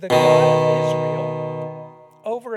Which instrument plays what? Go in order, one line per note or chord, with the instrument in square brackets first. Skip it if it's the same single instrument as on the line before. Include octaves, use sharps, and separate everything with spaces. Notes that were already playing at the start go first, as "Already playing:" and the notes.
[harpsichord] B2 D#3